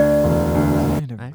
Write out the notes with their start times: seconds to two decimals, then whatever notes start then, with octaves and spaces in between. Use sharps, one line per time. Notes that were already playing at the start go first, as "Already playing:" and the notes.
Already playing: D2 D5
0.24 E1
0.55 D2